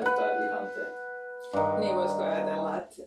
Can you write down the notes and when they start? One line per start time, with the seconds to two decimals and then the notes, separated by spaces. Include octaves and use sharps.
0.02 B4 F#5
1.53 G2 D#3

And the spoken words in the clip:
jotain ihanteita. Niin voisiko ajatella, että